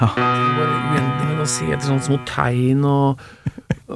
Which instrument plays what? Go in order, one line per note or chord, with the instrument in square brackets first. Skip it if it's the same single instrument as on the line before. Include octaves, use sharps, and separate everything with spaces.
[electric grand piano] B2 D#6